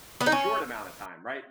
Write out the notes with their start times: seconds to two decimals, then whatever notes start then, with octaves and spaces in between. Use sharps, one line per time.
0.21 B3
0.26 D#4
0.32 C#4